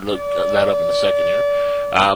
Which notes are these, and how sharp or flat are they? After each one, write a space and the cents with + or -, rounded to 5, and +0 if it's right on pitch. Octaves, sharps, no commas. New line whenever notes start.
D5 -30